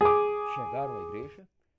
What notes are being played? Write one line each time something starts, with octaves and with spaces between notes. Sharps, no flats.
G#4 D6